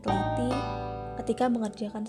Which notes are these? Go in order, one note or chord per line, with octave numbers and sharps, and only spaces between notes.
A1 D4 D#4 F#4 G5
G3 B3